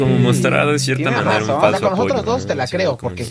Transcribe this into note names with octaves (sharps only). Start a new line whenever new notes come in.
C3 F#3